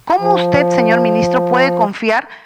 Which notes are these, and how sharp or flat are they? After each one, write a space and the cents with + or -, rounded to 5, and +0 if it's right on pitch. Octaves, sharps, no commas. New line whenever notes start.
F3 +5